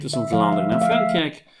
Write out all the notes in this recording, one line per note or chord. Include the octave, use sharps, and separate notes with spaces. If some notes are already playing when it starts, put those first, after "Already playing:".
Already playing: D3
E5
F3 F5
E5
A3 E5
F5
E5